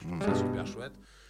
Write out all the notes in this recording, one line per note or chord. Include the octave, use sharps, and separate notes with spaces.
G2 B2 G3 G#3